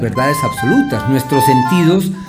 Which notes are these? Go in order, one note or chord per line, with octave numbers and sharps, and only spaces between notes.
C6
G5
D4
A5
F4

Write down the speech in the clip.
verdades absolutas. Nuestros sentidos